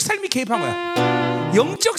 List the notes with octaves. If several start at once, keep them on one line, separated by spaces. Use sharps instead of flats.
F4
B2 B3 D4 D5
D#3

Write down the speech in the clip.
삶이 개입한 거야. 영적